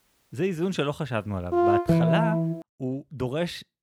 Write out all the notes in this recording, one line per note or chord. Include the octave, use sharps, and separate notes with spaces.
F4
E3 E4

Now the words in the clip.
זה איזון שלא חשבנו עליו. בהתחלה הוא דורש